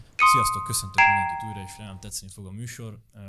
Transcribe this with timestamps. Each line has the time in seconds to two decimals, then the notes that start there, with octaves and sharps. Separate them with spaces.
0.19 C6 D#6 C#7 D#7
0.98 G5 A#5 G#6 C7 D7 E7